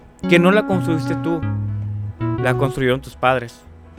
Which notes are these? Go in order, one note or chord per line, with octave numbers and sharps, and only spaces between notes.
F#3 C#4
B2
G#2
A#2 E4
B2 F#4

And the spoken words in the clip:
que no la construiste tú, la construyeron tus padres.